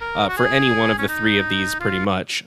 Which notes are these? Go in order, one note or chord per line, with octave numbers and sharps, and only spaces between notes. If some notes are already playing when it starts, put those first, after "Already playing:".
Already playing: A#4
F#4
G#4
C#4
D#4
F4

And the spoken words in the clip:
uh, for any one of the three of these pretty much.